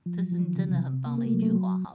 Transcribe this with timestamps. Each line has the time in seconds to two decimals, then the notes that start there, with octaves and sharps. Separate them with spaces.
0.06 F3
0.18 F#3
0.32 F3
0.43 D#3
0.56 C#3
0.69 C3
0.81 C3
0.93 C3
1.06 A#3
1.18 A#3
1.26 A3
1.34 F#3
1.42 A3
1.55 F#3